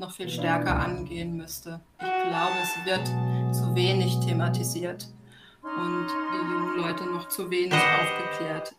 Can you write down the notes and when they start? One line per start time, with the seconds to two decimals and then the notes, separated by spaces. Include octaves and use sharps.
0.24 B2 E3 A#3
0.38 D4 E4 F4
0.69 C#2
2.01 F#4
2.33 A5
2.95 B2 F#3 G#3
5.62 C#4 D#4 C6
7.71 G4 B4 C5 D#5 F#5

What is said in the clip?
noch viel stärker angehen müsste. Ich glaube, es wird zu wenig thematisiert und die jungen Leute noch zu wenig aufgeklärt.